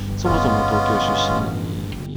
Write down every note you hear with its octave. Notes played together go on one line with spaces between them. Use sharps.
G#3 B3 C#4 F4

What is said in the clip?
そもそも東京出身